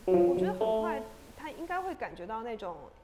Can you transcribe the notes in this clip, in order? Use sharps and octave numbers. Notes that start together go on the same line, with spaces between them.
F#3
F3
F#3
A3